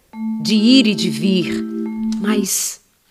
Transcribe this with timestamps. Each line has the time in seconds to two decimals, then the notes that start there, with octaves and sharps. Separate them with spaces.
0.13 A3
0.56 E4 G4
0.99 A3
1.42 E4 G4
1.86 A3
2.28 C4 F#4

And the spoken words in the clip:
de ir e de vir. Mas